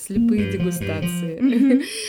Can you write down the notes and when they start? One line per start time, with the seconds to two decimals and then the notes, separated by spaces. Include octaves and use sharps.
0.16 A#3
0.38 G2
0.59 F3
0.81 G2
1.02 F3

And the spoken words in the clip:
слепые дегустации.